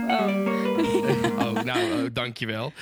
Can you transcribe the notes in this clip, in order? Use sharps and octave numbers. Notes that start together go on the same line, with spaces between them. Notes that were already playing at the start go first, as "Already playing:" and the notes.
Already playing: A#3
F#5
G3
D5
A#3 C#5
B4
G#2
A#4
A#3
G#2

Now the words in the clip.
Oh. Oh, nou, oh, dankjewel.